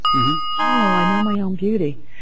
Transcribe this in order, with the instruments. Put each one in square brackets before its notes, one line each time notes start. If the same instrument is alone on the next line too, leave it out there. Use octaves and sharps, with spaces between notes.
[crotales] D#6
[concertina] D#4 G#5 C6